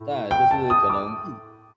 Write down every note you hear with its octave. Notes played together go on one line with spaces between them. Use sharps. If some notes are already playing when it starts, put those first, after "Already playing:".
Already playing: A2
G5
A5
D#6
D6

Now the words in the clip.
再来就是可能。嗯